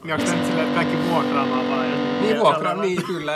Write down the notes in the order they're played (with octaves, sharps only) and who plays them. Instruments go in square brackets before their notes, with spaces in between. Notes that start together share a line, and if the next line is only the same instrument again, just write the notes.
[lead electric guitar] B3 D4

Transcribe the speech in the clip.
Niin onko nyt silleen, että kaikki vuokraamaan vaan, jos niinku niin vuokra, vaan- niin kyllä,